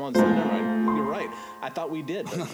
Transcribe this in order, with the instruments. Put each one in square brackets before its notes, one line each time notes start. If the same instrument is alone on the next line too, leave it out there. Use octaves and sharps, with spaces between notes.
[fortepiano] G#2 C5 [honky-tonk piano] A3 F4
[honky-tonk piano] C6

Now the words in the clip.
on. Oh, never mind. You're right. I thought we did.